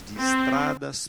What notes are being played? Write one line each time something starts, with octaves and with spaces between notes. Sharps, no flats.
C4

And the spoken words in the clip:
de estradas,